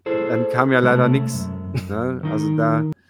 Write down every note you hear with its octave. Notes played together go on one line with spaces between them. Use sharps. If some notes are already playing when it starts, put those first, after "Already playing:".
E4 G#4 A4 C5
C3 G#3 A3 A5
F#2
D#3 D#4 A#4